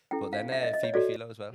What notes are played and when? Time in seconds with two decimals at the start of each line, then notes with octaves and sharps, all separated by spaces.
0.11 C#4 E4 A4 G5
0.33 F5
0.52 E5
0.63 D#5
0.74 D#5
0.83 C#5
0.94 F#4 A4 C#5 D5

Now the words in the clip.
but then uh, Phoebe Philo as well.